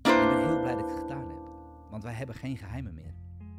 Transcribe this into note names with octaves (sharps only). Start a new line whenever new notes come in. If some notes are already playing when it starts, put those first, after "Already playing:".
A#3 D4 E4 B4 C5